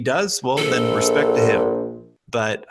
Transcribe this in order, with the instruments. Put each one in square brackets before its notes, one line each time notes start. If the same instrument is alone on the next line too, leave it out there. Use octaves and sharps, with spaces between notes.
[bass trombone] A#1 [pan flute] A4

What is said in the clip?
does, well, then respect to him. But